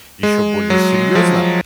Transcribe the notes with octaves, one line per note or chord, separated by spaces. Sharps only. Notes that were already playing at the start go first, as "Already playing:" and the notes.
G#3
F#3
F3